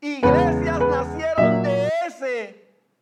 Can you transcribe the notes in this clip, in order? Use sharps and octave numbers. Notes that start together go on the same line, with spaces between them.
E2 C#3 G#3 B3 B4
B4
A#2 F#3 A#3 E5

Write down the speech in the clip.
Iglesias nacieron de ese